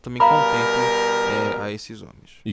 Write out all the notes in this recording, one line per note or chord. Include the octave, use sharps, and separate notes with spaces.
B2 G3 A#4 F5 A#5 B5